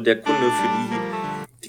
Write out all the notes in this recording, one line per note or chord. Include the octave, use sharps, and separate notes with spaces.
A3 D4
A3
G3
F3 A#3
A3
D3